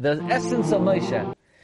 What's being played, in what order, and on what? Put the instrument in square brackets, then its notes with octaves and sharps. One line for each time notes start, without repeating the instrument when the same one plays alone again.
[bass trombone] A2 [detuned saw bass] F3
[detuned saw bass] E3
[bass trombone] A#2 [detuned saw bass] D#3
[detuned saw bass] E3
F3
[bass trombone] B2 [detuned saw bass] G3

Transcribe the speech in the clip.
the essence of Moshe,